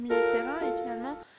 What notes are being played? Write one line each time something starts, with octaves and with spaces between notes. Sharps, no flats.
F4 A4 A#4
F4 A4